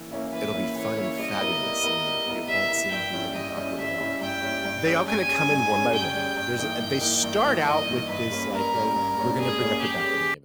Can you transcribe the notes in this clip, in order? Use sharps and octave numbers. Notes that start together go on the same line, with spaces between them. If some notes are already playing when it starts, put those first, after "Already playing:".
Already playing: E3 A#3 C#4 E4
A#3 C#4 E4
E3 B4
A#3 C#4 E4
E3 C#5
A#3 C#4 E4
G3 D#5
B3 E4 A#4
G3
B3 E4 A#4
G3
B3 E4 A#4
G3 E5
B3 E4 A#4
G2 G5
G3 C#4 E4
G2 D#5
G3 C#4 E4
G2 E5
G3 C#4 E4
G2 G5
G3 C#4 E4
G2
G3 C#4 G#4
G2 G#5
G3 C#4 G#4
G2
G3 C#4 G#4
G2 G5
G3 C#4 G#4
G2
E3 A#3 D#4
G2 G5
E3 A#3 D#4
G2
E3 A#3 D#4
G2 D#5
E3 A#3 D#4
G2 B4
G3 A#3 C#4
G2 A#4
G3 A#3 C#4
G2
G3 A#3 C#4
G2 G#4
G3 A#3 C#4
G3 G4
C#4 G#4 B4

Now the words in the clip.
it'll be fun and fabulous, and it won't seem weird and awkward at all. They all kind of come in one by one. There's they start out with this like, well, we're gonna bring up the Bethenny of